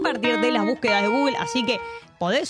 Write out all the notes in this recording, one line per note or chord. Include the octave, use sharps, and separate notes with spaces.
D#4
A#4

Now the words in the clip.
partir de las búsquedas de Google. Así que podés